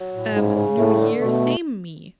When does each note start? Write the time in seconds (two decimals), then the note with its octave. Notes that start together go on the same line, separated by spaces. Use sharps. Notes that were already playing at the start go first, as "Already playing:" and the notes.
Already playing: F#3
0.12 A2
0.34 G#2 C#3
0.56 C#3
0.77 A2 A3
1.00 D3
1.21 B2 A3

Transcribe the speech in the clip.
ähm, New Year, same me.